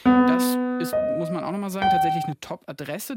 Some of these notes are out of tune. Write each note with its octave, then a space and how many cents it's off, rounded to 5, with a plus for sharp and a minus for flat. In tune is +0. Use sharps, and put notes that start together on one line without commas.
B3 +20
D#5 +0
G5 -35